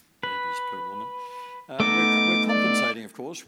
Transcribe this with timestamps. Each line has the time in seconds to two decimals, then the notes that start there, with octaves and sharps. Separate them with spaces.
0.23 B4
1.80 A3 B3 D#4 D6
2.49 D5